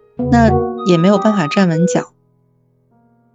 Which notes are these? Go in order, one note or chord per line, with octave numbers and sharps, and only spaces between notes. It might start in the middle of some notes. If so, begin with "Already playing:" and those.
E2 C#3 B3
A#3 F#4
D#6
G4
B4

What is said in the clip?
那也没有办法站稳脚。